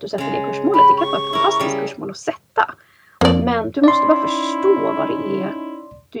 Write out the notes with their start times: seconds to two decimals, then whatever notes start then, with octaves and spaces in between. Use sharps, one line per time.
0.18 C#3 G#3
0.74 G4 B5
0.97 C#6
1.33 E4 A#4
1.60 C#3 G3
3.21 F2 A#3 D5
3.84 C#4 D#4 E4 D5 C6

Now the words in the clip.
du sätter det kursmålet, det kan vara ett fantastiskt kursmål att sätta. Men du måste bara förstå vad det är du